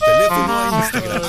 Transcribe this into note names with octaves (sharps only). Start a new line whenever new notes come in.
D#5
F3
A#3
A3